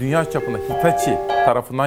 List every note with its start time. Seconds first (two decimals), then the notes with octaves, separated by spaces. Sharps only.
0.09 G4 A#4
0.40 G4
0.70 D5 F5 G#5
1.00 G4
1.29 D5 F5 G#5